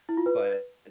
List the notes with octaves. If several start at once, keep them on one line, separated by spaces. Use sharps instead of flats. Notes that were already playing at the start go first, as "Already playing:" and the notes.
E4
F4
B4